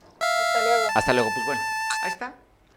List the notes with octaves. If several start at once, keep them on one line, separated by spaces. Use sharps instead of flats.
E5 F5
A5